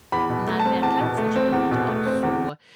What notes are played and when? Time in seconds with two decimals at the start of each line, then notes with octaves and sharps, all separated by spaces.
0.12 E2 B5
0.29 B2
0.47 A3
0.60 A5
0.65 C4
0.82 E2 A5
1.00 B2
1.17 A3
1.36 C4
1.52 E2
1.71 B2
1.88 A3
2.06 C4
2.23 E2